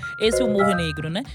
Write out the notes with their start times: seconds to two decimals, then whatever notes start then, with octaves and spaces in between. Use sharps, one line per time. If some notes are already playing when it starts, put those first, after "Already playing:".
0.03 F6
0.32 F#4 B4 C5 D#5 C7
0.59 D#5 F5 G#5 E6 F6 B6
0.73 D#6 G6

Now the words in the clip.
esse humor negro, né?